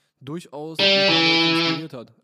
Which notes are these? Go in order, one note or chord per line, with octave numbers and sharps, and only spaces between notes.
G3
E3